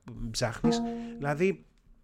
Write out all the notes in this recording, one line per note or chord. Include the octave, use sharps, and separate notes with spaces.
A#3